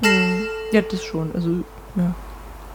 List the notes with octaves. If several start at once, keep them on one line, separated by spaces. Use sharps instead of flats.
A4 A5 F6 A#6 C7 E7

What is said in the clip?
Hm. Ja, das schon. Also, ja.